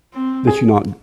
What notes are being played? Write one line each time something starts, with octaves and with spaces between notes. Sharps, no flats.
C4
G#4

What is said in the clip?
that you not